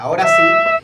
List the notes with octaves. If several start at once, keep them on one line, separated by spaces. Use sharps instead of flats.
E5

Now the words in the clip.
Ahora sí,